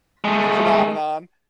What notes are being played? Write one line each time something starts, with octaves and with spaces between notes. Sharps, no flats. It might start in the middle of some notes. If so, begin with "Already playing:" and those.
G#3 A3